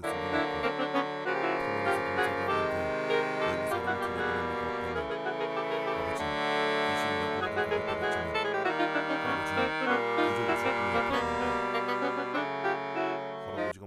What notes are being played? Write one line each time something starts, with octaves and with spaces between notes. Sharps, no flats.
D3 F#3 A#3 D4 E4
D4 E4
A#3 C4
C4 D4
B3 C#4
C#3 F3 A#3 F#4
G4
E4 F#4
F4 G4
F#4 G#4
C3 D#3 G#3 G4 A4
G#4 A#4
G4 A4
B2 G3 A#3 F4 G4
E4 F#4
F4 G4
F#4 G#4
C#3 E3 A3 G#4 A#4
G#4 A#4
F#4 G#4
G#4 A#4
G4 A4
G#4 A#4
G4 A4
D3 F#3 A3
A2 E3 G#3 F#4 G#4
F#4 G#4
G#4 A#4
G4 A4
F#4 G#4
A4
G#4
G4
D#3 G3 A#3 E4 F#4
D#4 F4
D4 E4
C#4 D#4
B3 C#4
A#3 C4
C4
A#2 G3 A#3 B3 C#4
D#4 F4
E4 F#4
A#3 C4
A#3 C4
B2 G3 A#3 B3 C#4
B3
A#3
B3
B3 C#4
B3 C#4
C#3 F#3 A3 C4 D4
F4 G4
E4 F#4
F3 G#3 D#4 F4